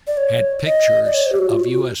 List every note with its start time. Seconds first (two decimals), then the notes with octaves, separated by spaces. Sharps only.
0.07 D5
0.17 C#5
0.66 D#5
1.05 D5
1.14 C#5
1.26 C5
1.32 G4
1.39 F#4
1.50 F4
1.62 F#4